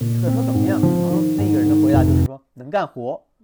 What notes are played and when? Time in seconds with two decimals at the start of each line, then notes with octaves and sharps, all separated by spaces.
0.01 A#2
0.27 C4
0.55 G#2
0.83 F3
1.10 D#3
1.38 G#2
1.66 D#3
1.93 F1